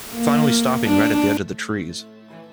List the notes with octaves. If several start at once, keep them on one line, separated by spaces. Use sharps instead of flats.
A#3
D4